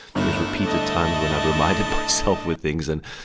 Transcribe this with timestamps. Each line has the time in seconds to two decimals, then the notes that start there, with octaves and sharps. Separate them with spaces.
0.15 G1 D#3 A3 E4 B5
0.60 D4 A4 D#5 A5